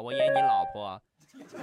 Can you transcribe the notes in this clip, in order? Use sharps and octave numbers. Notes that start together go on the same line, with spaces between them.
C#5
D#5
C#5
G5